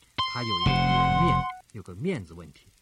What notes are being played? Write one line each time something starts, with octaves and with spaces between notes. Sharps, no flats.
C6
F1 C3 F#5